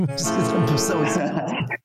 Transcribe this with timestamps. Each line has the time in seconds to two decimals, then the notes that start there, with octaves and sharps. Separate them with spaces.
0.08 C#3 C#4
0.23 F#2 A2 C#3 F3 A3
0.86 G#2 F3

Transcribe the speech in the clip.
c'est un peu ça aussi.